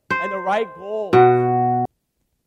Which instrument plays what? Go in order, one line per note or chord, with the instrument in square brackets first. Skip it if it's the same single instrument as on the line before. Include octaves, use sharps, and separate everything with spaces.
[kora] C5
[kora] B2 [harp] F#4